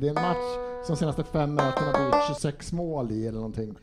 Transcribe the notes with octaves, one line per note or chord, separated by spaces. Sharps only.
B3
C4
C4
C#4
D4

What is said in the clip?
Det är en match som de senaste fem mötena blivit 26 mål i eller någonting.